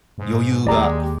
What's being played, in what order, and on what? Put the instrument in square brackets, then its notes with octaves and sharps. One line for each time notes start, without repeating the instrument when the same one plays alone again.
[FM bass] G#2
[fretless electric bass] D#2 [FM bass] G#3 [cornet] G4 [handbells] D5 A#5